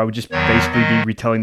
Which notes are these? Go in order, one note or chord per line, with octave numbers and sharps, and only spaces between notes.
E2 D#3 F#3 C#5
D#3 F#3 D#5